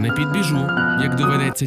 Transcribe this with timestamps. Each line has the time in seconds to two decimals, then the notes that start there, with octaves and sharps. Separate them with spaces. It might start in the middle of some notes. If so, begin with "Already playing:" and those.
Already playing: C#3
0.09 B3 F6
0.32 F3
0.55 F3
0.69 F6
0.77 B2 F#6
1.00 B2
1.23 F#3 D#6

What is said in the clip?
не підбіжу, як доведеться